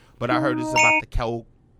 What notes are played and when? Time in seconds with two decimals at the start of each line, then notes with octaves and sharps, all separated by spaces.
0.31 D#4
0.76 A#5 C#7 D#7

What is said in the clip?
But I heard it's about the whole